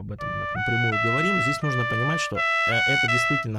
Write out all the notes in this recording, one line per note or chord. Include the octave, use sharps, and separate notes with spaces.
D5
F#5
E5
D5
E5
F#5
E5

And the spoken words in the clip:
об этом так напрямую говорим, здесь нужно понимать, что э, это действительно